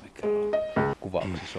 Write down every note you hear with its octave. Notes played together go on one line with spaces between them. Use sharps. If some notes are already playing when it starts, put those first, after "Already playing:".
G#3
D#5
C#2